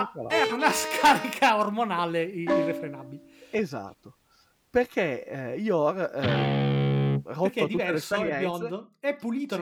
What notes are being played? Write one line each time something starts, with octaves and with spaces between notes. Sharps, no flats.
A4
D#4
C#4 E4 D5 C#6
C#2 G#2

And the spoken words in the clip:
Ah, è una scarica ormonale i- irrefrenabile. Esatto. Perché eh, Yor, eh, Perché è diverso, è biondo, è pulito, Sì.